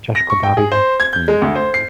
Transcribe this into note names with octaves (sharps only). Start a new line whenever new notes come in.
A#6
C#6
G5
G#4
C5
G#6
G6
G#3
D2
C5
C7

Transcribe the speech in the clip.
ťažko darilo. Hmm. Že boli